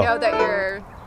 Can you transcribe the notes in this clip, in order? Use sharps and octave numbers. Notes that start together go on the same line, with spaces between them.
D4
E4
A4
F#3 B4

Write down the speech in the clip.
I know that you're